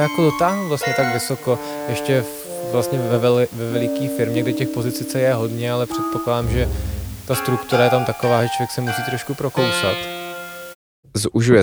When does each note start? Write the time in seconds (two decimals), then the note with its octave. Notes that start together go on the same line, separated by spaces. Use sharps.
0.01 D4 C6 C#7
0.30 C#6
0.48 B6
0.81 A#4 B4 F5 A#6 C7
0.99 B3 F#5 F#6
1.39 D3
2.45 F3
3.70 C#4 A#4 D5
4.35 D#4
5.90 E4 G#5 D#6
6.41 C2 F2 G#2 C3
7.33 C4 C#4 G#4
7.71 G4 G#4 F5 F#5
8.23 G5 A5 A#5
8.87 A#3 D4 F#5 G6
9.57 F3